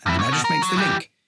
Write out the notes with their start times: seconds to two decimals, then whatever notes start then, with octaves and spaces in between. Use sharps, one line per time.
0.06 G2 E4
0.19 D#2 C#5
0.31 B2
0.45 A#4
0.62 F#3
0.78 E3 G4